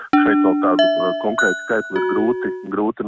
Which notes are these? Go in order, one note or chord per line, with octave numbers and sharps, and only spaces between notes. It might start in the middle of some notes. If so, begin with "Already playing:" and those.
D4
E5
F#6
F#4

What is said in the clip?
šeit vēl tādu konkrētu skaitli ir grūti, grūti